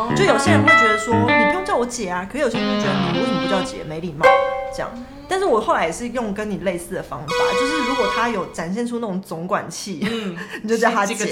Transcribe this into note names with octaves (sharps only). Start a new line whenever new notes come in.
D2
C#4
G#2
E5
G#2
D4
G#3
C#2
C4
C5 C#5 G5
B4 C#6 D#6